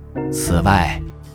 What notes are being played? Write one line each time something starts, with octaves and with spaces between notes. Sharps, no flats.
C#3 C4 D#4 F#4 A#4
G1 D#2 D#3 E4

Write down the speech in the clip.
此外，